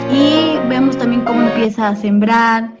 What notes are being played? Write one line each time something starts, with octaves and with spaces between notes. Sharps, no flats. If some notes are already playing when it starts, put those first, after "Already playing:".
Already playing: A#2 F3 A#3 C#4 C5
C#5
C5 D#5
D#5
A#4 C#5
C#3 F#3 C4 C5 D#5
D#3 G#3 D#4 F#4 F5
D#5
C#5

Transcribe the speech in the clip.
Y vemos también cómo empieza a sembrar.